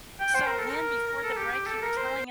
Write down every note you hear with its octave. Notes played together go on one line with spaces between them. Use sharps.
G5
C5
A#4
A4
A#4
A#4
A4
G4
G4
A4
A#4
C5